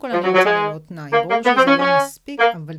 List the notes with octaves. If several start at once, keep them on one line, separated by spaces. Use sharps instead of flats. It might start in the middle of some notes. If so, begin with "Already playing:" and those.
F3
F#3
F#3
G#3
A#3
A#3
B3
C4
C#4
C#4
A#3